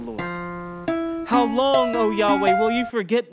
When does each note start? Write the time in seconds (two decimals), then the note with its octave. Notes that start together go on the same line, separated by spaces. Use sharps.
0.19 F3
0.88 E4
1.33 C#4
1.74 E5
1.93 E4
2.28 C#4
2.47 F5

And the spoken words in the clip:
Lord. How long, O Yahweh, will you forget